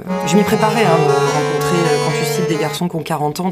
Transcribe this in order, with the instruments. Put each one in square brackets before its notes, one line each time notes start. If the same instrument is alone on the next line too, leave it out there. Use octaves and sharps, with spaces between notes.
[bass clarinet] F#3 [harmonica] G#3 G#4
[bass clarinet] F3
D3
[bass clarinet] D#3 [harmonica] A#4
[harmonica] A4
G#4
[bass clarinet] D3 [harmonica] G3 G4
[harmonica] C#4
[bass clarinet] D3
[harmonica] B3
C4
C#4
A#3
B3
A3
A#3
A#3
A3
A3
G#3